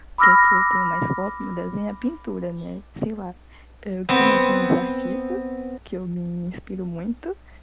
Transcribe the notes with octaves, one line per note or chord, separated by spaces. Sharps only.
B5 D6 E6 F6 A#6
B3 C4